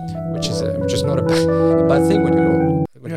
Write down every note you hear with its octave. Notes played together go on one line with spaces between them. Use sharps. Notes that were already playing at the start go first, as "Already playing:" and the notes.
Already playing: E3 F#5
G2
E5
E3
D5
G2 A4
B4
F#2 C#5
F#2 B4
C#3
A4
E3
E3 B4
F#2
D5
E3
E5
F#2
E3 F#5
F#2 F#5
E3
F#5
F#2
D3 G5